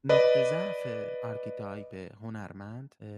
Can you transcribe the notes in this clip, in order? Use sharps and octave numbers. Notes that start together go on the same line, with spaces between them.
B4 D5 D#5